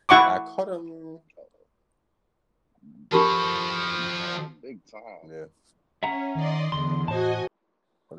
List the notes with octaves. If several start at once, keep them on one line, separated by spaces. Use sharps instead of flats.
E4 F#5 C#6 D6
F3 D4 G4 A4 A#4 A5 B5 C#6
C#4 E5 F#5 A#5
D#3 D5 D#5 C6
E2 D3 C6
A2 F#4 C5 D#5 G#5 A5